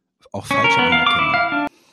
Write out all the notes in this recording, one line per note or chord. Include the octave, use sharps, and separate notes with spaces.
C#4
A#4
B3
F5
D6
E4
F5
D4